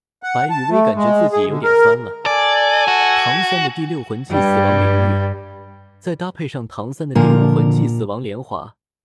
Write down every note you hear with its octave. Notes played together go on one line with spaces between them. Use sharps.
F#5
A5
A3
G#3
G#4
D3
A#4
A4 D5 G#5
F#4
G2 G3
A#2 D3 F3 A#4